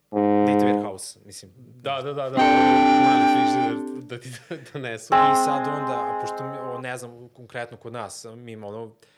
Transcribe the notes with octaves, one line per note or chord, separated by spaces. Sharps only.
G#2
C4 D4 G4 A4 G5
G#3 C4